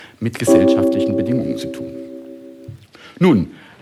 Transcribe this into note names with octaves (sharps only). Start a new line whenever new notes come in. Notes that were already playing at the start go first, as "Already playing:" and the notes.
C4 E4 G4 C#5